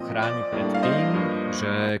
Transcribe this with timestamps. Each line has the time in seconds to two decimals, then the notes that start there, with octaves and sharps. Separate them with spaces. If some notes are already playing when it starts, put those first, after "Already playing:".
Already playing: A#2 F3 C4 D#5
0.23 D5
0.52 A2 G3 A#3 D4
0.75 F5
0.83 C5 D#5
1.14 G2 F3 A#3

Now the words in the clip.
chráni pred tým, že